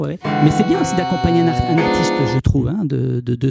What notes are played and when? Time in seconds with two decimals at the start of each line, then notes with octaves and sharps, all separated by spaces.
0.24 C#2 D3 E3 F#4
0.73 C3
1.18 B2
1.77 F3 G#3 B3 D4 D#4 C#7